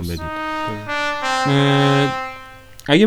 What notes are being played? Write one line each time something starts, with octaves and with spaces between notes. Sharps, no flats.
D#4
D4
C4
C4